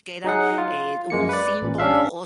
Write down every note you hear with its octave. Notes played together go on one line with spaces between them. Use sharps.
F#3 D#4 G#4 F#5
F4
F#2 G#3 A#3 C#7
B4 D5
A1 A#2
C#4 D4 E5 F5